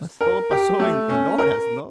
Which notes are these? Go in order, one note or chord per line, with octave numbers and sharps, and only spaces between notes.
A#4
G4
A3
C#4
A#4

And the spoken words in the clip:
más. Todo pasó en, en horas, ¿no?